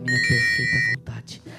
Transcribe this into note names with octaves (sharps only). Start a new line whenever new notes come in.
A#6
B6
D7
B6